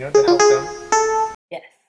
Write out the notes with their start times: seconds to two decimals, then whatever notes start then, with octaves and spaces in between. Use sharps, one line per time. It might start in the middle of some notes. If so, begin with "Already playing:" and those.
0.15 G#4
0.28 F4
0.40 G#4
0.92 A4